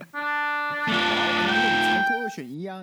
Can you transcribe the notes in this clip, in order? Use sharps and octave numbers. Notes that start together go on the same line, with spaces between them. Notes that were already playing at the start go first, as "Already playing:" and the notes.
D4
A3 F4
G5